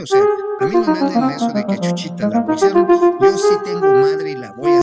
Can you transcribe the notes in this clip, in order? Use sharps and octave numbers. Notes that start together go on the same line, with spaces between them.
G4
G#4
G4
F4
D#4
C#4
A#3
C4
A#3
G#3
G3
F3
G#3
A#3
D#4
G4
F4
F4
F4
G4
G#4
G4
F4